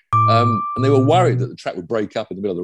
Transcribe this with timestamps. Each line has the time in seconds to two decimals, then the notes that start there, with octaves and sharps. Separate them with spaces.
0.13 A2 D6
0.78 A#2
1.13 B2